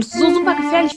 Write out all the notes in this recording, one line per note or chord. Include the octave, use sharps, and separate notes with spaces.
F4
D4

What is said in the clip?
es ist so super gefährlich